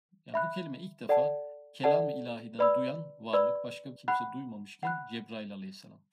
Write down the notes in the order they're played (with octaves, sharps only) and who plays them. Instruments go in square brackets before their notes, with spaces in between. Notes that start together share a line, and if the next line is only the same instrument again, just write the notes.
[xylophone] E5 B5 F#6
A4 D5 F#5 A5
A4 D5 F#5 A5
B4 D5 B5 E6
B4 D5 B5 E6
F#5 B5 F#6
F#5 B5 F#6